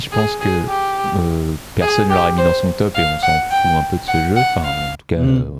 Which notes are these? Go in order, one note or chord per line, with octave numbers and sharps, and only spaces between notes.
G#4
G#4
G4
G#4
G4
C5
F5
F#5
G5
F#5
F#5
F5